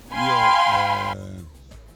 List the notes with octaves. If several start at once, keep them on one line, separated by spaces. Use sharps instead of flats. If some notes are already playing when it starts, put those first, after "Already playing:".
F5 G5 G#5 B5 C6